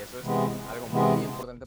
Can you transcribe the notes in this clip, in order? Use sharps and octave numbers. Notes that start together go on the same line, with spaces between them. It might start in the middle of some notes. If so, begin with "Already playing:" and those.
C3 E3 G#3 B3
C3 E3 G#3 B3